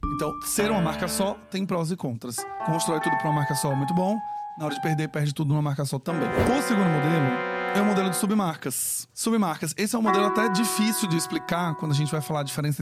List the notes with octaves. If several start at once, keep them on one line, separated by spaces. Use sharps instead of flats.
D4 D6
D2 A3 D5
G4
A3
A4
G#5
G5
F#3 B3 C4 F4
E4 F#4